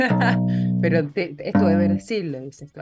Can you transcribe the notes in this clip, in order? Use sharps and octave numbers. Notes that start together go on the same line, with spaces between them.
B1
G2